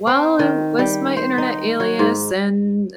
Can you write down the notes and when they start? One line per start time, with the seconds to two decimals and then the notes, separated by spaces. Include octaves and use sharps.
0.07 C4
0.39 D#3
0.79 G3
1.17 C5
1.38 D#4
1.80 F#3
1.99 G#2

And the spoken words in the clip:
well, it was my internet alias and